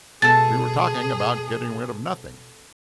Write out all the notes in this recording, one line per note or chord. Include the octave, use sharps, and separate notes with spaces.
B2 G#3 G#4 A4 A5 A6